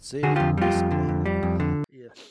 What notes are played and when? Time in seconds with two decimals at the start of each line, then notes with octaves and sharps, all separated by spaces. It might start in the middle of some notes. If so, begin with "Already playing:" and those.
0.23 D3 F#4 G#4
0.36 F2 F4 G4
0.57 G3 F4 G4
0.74 F2
0.91 D3
1.09 F2
1.26 G3
1.43 F2
1.60 D3